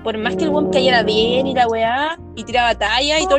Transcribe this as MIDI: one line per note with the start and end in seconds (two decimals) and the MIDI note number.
0.22 1.70 39
0.22 1.70 45
0.22 1.70 54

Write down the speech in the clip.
Por más que el weón cayera bien y la weá, y tiraba talla y todo